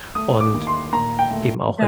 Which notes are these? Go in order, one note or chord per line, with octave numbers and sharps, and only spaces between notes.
A3 D#6
D6
D#2
C6
A#2 A#5
G5
A3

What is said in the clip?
und eben auch ja.